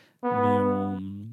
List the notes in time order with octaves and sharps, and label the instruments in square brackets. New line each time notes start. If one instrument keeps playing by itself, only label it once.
[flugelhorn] B3